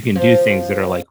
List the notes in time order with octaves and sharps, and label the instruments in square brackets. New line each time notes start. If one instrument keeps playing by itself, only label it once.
[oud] F3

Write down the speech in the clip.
can do things that are like